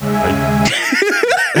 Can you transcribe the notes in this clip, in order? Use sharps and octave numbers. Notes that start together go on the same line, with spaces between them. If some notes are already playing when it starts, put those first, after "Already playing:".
Already playing: D#2 C#3 G#3 E5
G#5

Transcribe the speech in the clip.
I